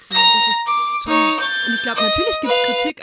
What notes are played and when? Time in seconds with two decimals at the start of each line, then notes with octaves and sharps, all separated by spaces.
0.12 A#5 A#6
0.67 D6
1.07 D#4 C#5
1.39 G6 A6
1.96 D#5
2.45 B4 F5